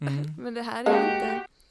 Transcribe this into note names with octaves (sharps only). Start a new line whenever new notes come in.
G#3 A#3 F#4 G4 A4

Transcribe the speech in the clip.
Mm. Men det här är ju inte...